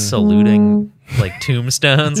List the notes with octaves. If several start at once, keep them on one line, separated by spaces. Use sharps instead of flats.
G#3